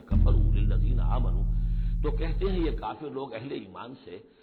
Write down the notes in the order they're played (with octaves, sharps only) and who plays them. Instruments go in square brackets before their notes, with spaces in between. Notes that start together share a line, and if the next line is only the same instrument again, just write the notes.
[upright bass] E1 A1